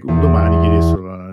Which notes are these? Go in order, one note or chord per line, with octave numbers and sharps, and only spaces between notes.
E2